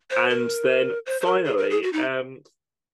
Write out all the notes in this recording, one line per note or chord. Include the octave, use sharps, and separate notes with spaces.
C5
A#4
C5
C5
A#4
G#4
A#4
G#4
F#4
D#4